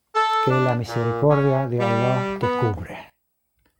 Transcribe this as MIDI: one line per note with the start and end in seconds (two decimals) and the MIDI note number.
0.16 0.49 69
0.50 0.74 62
0.89 1.23 46
1.29 1.64 61
1.80 2.35 55
2.43 2.69 59